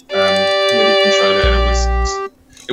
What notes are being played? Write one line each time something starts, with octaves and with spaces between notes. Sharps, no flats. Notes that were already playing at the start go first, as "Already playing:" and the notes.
G4 D5
A#1